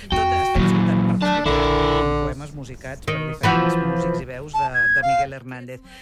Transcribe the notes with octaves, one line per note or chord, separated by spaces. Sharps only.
F2 F#4 G5
A#2 D#3 E3 F#3
A3 D4 A5
A#1 D3 E4 A#4
D#3
E3 F3 F#4
A5
G#6
F5